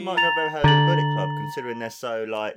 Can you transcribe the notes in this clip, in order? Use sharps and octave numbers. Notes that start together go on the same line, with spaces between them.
A#5 A6 F7
D3 A#5 A6 F#7